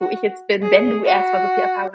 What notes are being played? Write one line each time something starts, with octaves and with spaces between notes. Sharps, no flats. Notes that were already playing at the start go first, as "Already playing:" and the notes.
Already playing: F#4
G#4
F#4